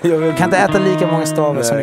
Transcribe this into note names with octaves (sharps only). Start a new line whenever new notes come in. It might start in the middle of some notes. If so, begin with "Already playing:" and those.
E4
D#3 D#4 F4